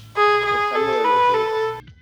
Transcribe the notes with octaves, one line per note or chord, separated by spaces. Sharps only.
G#4
G#4
A4
B4
A4